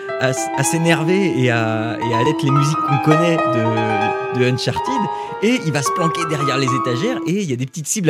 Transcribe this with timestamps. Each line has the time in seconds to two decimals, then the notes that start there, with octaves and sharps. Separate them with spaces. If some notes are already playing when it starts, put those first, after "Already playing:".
Already playing: G4
0.09 E5
0.37 E4 G5
0.54 A#5
0.64 G#5
1.46 D#4
2.01 E4 A#5
2.13 B5
2.25 A#5
2.49 D#6
2.56 D#4 E6
2.74 D#6
2.88 G5
2.92 G#5
3.11 E4 D#5
3.38 D#5
3.65 G4 A#5
3.77 G#5
3.89 G5
4.01 G#5
4.75 G#4 A#5
4.86 B5
4.96 A#5
5.30 A#4
5.86 G4 C#6
6.04 C#6
6.21 E6
6.40 E4 D#6
6.68 C#6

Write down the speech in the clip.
à, s'énerver et à, et à être les musiques qu'on connaît de, de Uncharted. Et il va se planquer derrière les étagères et il y a des petites cibles